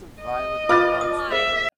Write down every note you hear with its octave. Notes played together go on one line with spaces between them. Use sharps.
D#5
F4 B4 F5 D6 F6 A6
D#6
G#4 A#4 C5 E5